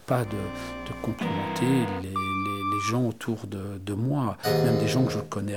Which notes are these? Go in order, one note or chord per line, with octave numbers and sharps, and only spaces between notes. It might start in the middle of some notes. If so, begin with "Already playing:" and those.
A#1 C4 D5
G2 E3 B3 C4 A#4
D6
D#2 G#2 D#5 F#5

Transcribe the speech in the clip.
pas de, complimenter les, gens autour de, moi, même des gens que je connais